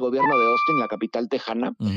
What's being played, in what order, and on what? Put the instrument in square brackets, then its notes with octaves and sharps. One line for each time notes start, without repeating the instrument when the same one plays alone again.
[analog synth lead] B5
A5
D6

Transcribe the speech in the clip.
gobierno de Austin, la capital tejana,